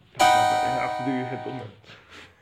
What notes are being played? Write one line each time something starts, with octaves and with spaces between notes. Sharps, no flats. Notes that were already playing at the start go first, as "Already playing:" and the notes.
D#4 F#5 G5 B5